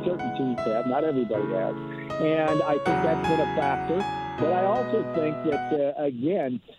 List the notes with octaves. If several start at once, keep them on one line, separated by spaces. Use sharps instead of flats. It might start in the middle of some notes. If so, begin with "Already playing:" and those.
Already playing: C#3 E3 G#3 B3
F#5
E5
C#3 E3 A3
D#5
C#5
E2 C#3 F#3 F#5
G#5
F#5
G#5
B2 G#3 B3 D#5
D#5
E5
F#5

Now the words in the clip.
Certain teams have, not everybody has. And I think that's been a factor. But I also think that, uh, again,